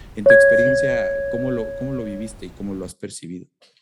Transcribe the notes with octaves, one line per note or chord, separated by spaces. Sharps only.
C#5 G#6